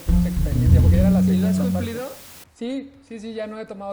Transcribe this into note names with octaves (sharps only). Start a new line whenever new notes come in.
F3
D3
B2
F2
F2
F#2